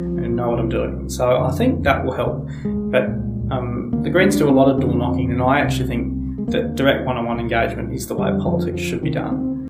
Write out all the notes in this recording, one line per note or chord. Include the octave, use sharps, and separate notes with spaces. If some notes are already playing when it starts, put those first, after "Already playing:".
Already playing: C2 C3 F3
C2 C3
F2 D3
D2 C3
G#3
C2 A#2
D#2 D3 A#3
D4
C4
F2 D3 C4
D4
C4
C2 C3
G#3
D#2 D3 A#3
C2 A#2
F2 D3 G3
F3
F3
D2 C3 D#3
C4